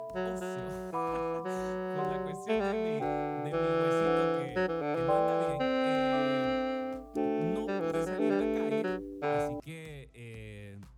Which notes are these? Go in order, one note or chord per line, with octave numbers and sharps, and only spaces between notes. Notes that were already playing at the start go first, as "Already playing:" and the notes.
Already playing: A4 E5 B5
F#3
F#3
E3 B4 F#5 B5 D6
F#3
G4 D5 F#5 C6
A3
G3
A3
D3 F#4 B4 D5 G5
E3
D4 A4 C5 F#5
F#3
E3
D3
E3
A4 D5 G5 C6
C4
D4 A4 E5 G5 D6
A3 D4 F#4 A4 C5 G5
G3
E3
E3
F#3
A3 D4 G4 B4
G3
A3
A3
F#3
D3 D4 A4 D5 G5 B5